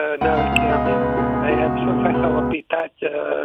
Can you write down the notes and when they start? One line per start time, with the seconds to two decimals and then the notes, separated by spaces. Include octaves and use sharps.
0.21 C#2 F#5
0.37 C#2 F5
0.52 B2 F5
0.70 G#3 D#5
0.85 C#2 B4
1.01 C#2
1.17 B2 G#4
1.33 G#3
1.50 C#2 F#4
1.65 C#2
1.82 B2
1.98 G#3
2.14 C#2 B4